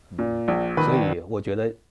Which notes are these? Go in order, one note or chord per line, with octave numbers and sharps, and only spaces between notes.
A#2
A#1
D#3 B4